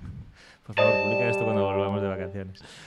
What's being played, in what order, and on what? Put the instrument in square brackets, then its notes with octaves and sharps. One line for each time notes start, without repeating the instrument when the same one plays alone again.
[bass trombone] G3 [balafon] C5 [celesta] D5 D#5 D#6 [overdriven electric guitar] A5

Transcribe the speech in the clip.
Por favor, publica esto cuando volvamos de vacaciones.